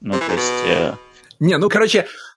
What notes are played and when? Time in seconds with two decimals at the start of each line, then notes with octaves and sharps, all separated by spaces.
0.13 C3
0.21 E3
0.29 G#2
0.37 B2